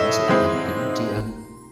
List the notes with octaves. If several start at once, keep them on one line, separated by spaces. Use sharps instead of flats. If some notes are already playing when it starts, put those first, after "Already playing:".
Already playing: A2 D#5 E5
G#2 D#3 G#3 C4 E4